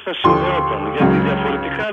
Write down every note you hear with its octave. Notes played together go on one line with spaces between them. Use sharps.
D#2 D3 F3 C6
C#2 C#3 F#3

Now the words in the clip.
θα συνδεόταν γιατί διαφορετικά